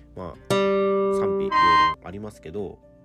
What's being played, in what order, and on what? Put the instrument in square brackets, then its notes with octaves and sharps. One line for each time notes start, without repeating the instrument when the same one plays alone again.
[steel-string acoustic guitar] G3
[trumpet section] D#4 C6